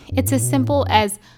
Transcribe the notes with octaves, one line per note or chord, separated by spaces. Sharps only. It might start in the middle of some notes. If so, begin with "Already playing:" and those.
F#2
A2
B2
A2
F#2